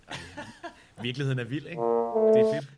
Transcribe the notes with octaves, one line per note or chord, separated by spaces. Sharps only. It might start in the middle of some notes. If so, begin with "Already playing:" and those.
A#2
A3